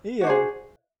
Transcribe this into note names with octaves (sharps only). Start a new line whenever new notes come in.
D4 F#4 G#4 C5